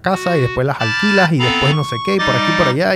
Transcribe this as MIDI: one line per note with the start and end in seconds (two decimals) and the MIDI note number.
0.12 0.55 66
0.79 1.26 81
0.79 1.26 83
0.79 1.26 86
0.79 1.26 89
0.79 1.26 91
0.79 1.26 93
1.39 1.71 59
1.39 1.71 60
1.39 1.71 69
1.39 1.71 77
1.39 1.71 82
1.39 1.71 83
1.71 2.14 85
2.18 2.71 55
2.18 2.71 63
2.18 2.71 75
2.18 2.71 86
2.18 2.71 93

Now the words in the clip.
casa, y después las alquilas, y después no sé qué, y por aquí, por allá,